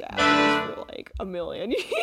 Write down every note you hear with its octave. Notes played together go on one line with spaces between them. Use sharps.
D3 A3 D4 B4